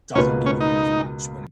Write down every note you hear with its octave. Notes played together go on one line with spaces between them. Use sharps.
C#2 B2 A#3 C#4 F4 B4
C#4
D#4